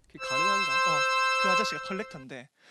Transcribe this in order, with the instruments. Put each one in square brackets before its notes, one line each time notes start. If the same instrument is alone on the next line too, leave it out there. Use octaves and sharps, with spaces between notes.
[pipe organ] C5 E6